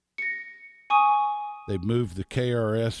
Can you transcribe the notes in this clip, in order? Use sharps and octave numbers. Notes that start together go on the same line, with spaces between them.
A#6 C#7
G#5 C#6 D#6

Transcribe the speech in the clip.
they've moved the KRS